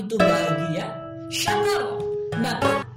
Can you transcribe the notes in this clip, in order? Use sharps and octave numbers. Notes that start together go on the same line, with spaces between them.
E4 D5 E5
G#4
E3
C#4 C#5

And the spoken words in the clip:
itu bahagia, syakar, maka